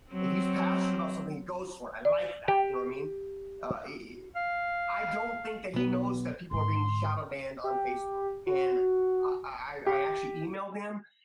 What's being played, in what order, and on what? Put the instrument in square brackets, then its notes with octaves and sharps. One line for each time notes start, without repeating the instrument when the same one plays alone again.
[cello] F#3 C4
[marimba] D5
[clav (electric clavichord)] G4
[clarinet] F5
[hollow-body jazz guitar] B1 B3
[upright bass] G#2 D3 [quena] C6
[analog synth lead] G4
F#4
[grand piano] G4